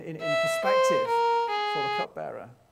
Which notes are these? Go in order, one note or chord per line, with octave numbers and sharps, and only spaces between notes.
E5
C5
A#4
G#4